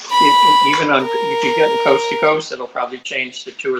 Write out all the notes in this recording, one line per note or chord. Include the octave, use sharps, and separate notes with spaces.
B5
A#4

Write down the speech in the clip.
it, even on if you get coast to coast, it'll probably change to two or